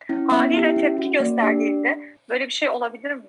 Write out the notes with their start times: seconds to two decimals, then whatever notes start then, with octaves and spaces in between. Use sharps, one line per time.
0.09 C#4 E4
0.32 B3 E5
0.53 E4 G4
0.76 C#4
0.98 F#4
1.20 A#3 D5
1.43 D4 G4